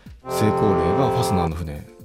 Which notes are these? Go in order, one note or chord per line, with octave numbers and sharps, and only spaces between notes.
F2 C3 C4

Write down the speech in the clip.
成功例がファスナーの船